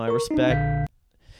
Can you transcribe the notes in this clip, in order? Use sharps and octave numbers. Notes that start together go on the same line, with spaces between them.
A#4 C#6
D4 D#4
A#1 A#2 D3 F5 G6 B6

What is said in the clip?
I respect